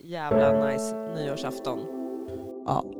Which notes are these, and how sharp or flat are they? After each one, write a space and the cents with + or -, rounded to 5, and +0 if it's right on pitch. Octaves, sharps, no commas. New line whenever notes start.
A3 +0 C#5 +0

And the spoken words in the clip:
jävla nice nyårsafton. Ja,